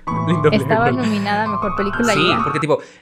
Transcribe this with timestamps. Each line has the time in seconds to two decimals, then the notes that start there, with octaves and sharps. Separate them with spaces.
0.07 A2 E3 B5 C#6
0.30 C6 D6
1.46 C6 D6
1.62 C#6 D#6
1.77 E6 F#6
1.93 B2 F6 G6
2.05 E6 F#6
2.16 D#6 F6
2.28 D6 E6
2.39 C#6 D#6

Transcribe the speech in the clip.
Linda Blair. Estaba nominada a Mejor Película Sí, porque tipo,